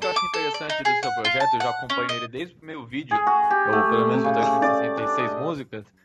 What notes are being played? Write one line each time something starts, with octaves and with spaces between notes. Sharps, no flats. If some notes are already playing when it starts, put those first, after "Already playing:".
A4
D6
A4
D5
D#4
G#4
F#5
F4
A5
F#5
C#4
D#5
G#4
F#4
G4
A3
C#3
D5
D4
D#5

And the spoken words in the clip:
que eu acho interessante do seu projeto, eu já acompanhei ele desde o primeiro vídeo, ou pelo menos o Opa. 366 músicas.